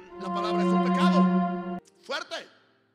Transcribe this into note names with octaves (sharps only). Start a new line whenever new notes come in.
F#3 F4